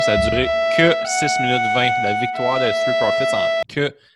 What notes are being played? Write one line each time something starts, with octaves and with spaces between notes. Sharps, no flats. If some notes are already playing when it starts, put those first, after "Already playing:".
Already playing: E5
E5
F#5
E5